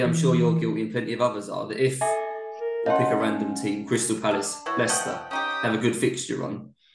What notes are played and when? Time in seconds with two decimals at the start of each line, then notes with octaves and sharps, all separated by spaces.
0.05 E3
2.01 A4 E5 G#5 D6
2.60 A#4
2.86 C#4 C#5 D#5 F5 F#5 A5 C6
4.31 D4
4.66 E3 E4 F#4 C#5
4.89 F3 D#5 F#5 G5
5.31 C#4 D#4 G4 G5 D#6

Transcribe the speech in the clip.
I'm sure you're guilty, and plenty of others are. That if we'll pick a random team, Crystal Palace, Leicester, have a good fixture on,